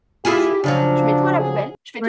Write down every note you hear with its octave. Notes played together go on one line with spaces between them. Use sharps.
E4 F4 G4 G#4
C#3 F3 F#3 D4
G#4